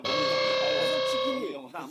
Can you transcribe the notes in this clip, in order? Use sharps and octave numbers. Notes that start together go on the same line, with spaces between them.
C5 C#5